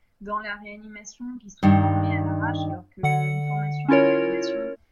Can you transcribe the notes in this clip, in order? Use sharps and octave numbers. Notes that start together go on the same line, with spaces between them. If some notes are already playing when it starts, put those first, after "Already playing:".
G2 D#3
D3 F#5 C#7
C#4 E4 F4 A#4 C#5